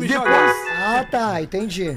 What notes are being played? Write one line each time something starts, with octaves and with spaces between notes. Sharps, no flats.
F#4 G#4 B4
A5